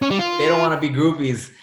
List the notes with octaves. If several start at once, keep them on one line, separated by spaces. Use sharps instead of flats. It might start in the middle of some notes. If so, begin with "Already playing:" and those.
C#4
G3
F4